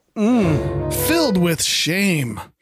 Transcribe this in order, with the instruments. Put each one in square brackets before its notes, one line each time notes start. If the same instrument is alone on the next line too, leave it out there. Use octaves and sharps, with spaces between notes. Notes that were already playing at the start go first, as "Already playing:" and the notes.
[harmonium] A2
[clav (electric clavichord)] G1 C#2 F4
[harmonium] A#2 D#4
B4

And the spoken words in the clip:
Hmm. Filled with shame